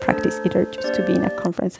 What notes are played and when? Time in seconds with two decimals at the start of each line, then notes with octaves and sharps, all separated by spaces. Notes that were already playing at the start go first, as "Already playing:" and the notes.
Already playing: C5
0.09 A3 D4 A4
0.78 C5
0.84 A#3 D4 G4 D5
1.20 D5